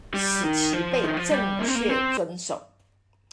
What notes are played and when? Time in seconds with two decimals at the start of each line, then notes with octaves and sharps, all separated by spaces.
0.14 G3
0.43 D#3
0.73 F3
1.04 D#3
1.17 F3
1.31 G3
1.59 A#3
1.68 C4
1.75 A#3
1.89 C4